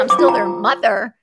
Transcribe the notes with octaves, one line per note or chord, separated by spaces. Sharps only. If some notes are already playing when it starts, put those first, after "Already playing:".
Already playing: C5
D6
F4
A#5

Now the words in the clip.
I'm still their mother.